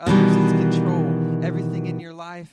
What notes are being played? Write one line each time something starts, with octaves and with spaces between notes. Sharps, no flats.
B2 D#3 E3 G3